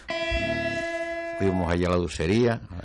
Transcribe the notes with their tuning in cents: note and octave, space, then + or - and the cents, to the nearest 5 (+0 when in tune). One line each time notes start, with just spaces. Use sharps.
E4 +35 E5 +0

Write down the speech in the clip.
Mm, fuimos allá a la dulcería,